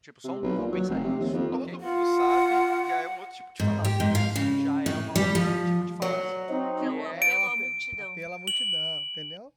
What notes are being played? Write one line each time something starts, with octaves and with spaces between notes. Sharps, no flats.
C3
B1
A#2
F#3
F1
C3
D#2
F2
F4 F#5
G#2
G4
G#2
F5
C#3
A2
G3
F3
F#3
C4 D#4
D7
F#7